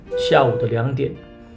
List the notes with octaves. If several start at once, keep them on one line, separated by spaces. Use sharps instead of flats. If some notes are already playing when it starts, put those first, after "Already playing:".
B4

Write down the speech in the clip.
下午的两点。